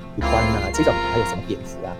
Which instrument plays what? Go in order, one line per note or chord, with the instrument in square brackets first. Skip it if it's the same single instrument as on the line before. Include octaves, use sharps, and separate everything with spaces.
[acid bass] C#2 [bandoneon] A#3 C4 E4 [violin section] F4 C7
[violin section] F4 [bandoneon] A#4 A#5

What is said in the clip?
獾呐，这种还有什么蝙蝠啊？